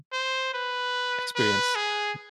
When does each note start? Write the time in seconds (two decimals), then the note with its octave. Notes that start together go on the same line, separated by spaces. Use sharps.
0.13 C5
0.54 B4
1.36 B4
1.75 G#4